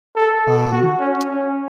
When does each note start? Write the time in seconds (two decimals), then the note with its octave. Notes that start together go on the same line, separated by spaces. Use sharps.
0.16 A4
0.71 F#4
0.99 C#4
1.28 C#4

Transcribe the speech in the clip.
Um,